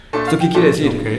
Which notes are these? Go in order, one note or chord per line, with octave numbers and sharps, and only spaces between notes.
A#2 A3 D4 A5
F5
G5
A#2 A3 D4 A5